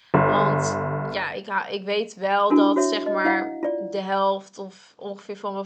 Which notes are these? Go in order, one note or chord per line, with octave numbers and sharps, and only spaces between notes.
G1
D4 E4 F#4 A#4 G#5
F#4 C#5 E5
D#5
E4 F5 F#5
F4 D5